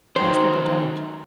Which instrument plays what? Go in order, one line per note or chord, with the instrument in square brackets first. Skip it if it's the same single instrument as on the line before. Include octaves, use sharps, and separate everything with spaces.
[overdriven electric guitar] D#3 F#3 [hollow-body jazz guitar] C5